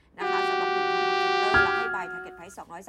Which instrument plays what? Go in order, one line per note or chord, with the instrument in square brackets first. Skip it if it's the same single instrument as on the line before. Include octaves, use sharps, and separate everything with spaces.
[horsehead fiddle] F#4 [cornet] G4
[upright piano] F6 G#6